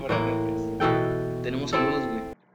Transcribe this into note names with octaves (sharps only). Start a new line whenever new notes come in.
A2 E3 A#3
B2 E3 A4 G5
C4 E4 A4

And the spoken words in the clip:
Por ahí en el caso. Tenemos saludos, güey.